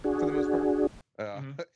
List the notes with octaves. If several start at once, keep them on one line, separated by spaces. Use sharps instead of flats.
D4 F#4 G#4